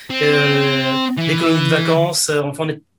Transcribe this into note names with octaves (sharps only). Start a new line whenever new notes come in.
C4
E3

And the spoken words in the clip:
euh, des colonies de vacances. Enfin, on est